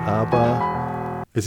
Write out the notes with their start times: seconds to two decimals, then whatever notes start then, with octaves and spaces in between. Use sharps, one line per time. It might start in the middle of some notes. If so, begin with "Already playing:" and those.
Already playing: E2 B2
0.32 E1 G#5
0.61 B5
0.74 B2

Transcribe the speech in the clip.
aber es